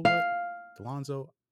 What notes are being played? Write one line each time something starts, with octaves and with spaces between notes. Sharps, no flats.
F5